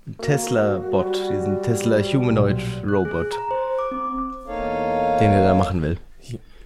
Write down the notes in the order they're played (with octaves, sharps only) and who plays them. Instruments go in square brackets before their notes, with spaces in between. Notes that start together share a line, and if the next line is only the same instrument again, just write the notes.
[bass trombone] A#3 [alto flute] F#4
[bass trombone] G3
[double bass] B1 A#2
[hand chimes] F#6
G#4
A#5
C5
D6
C4
[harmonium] E2 A#3 D#4 A4 C#5 F5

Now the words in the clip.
Tesla-Bot, diesen Tesla Humanoid Robot, den der da machen will.